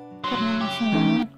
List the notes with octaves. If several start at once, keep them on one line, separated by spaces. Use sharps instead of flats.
F#3 C6
G4
E3 C#4 D#4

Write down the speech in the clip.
karena masih banyak